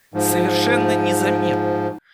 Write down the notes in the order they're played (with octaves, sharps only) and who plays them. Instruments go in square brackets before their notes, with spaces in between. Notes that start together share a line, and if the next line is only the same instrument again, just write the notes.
[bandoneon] G#2 F3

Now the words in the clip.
совершенно незаметным.